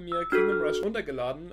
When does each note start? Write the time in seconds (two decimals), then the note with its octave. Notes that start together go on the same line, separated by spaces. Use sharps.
0.12 E6
0.32 D4 F#4 A4 F6
0.52 F6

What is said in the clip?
mir Kingdom Rush runtergeladen,